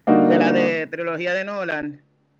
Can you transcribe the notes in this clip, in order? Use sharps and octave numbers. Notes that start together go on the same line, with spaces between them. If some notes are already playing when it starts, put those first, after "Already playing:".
D3 G3 A#3 D#4 F#4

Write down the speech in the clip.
de la de trilogía de Nolan,